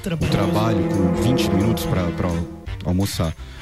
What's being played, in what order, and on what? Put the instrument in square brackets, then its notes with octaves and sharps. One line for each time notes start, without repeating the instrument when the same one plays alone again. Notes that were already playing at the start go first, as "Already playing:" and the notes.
[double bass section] E2 E3 F3 G#3